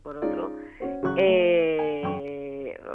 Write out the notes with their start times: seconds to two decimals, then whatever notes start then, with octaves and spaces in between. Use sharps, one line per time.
0.22 G#3 C#4 D#4 F4 G#4 D5
0.80 C#4 F#4 C5
1.03 C#3 F#3 C#6 F#6
1.27 A3
1.79 G#5
2.03 F#2 G5 C#6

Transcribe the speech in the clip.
por otro eh,